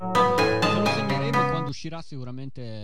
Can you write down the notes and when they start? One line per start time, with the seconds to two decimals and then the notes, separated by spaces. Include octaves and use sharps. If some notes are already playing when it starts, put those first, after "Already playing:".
Already playing: A2 F#3
0.15 B3
0.38 A2 G#5
0.62 G#3 A5
0.86 C#3 G#5
1.10 C#3
1.33 B3